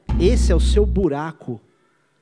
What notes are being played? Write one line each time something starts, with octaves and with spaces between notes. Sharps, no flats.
B1 A2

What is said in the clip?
Esse é o seu buraco.